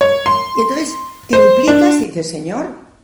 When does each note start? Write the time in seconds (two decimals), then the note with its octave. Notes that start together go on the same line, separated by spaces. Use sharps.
0.01 C#5
0.26 C6
1.33 C5
1.68 D4